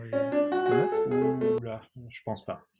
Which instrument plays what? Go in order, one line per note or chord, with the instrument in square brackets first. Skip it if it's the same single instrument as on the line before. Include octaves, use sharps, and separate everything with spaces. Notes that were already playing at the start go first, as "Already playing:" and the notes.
[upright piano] C#4
D4
F#4
F#4
G#4
A4
G#4
A3
A3